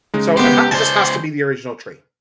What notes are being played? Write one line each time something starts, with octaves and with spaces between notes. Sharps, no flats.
C#3 G#3 D#4
B3 G4 C5
C#2 C5 G#5 A5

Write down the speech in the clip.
So it ha- just has to be the original three.